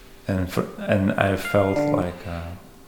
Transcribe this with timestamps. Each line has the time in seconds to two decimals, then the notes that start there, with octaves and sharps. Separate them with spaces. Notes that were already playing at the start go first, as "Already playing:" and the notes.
1.45 F5
1.76 D3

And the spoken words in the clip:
And, for, and I felt like uh,